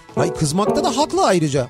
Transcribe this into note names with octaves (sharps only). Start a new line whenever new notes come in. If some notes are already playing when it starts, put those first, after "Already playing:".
A3 F#4 B4
A3 A#3 G4 C#5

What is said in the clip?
Hay kızmakta da haklı ayrıca.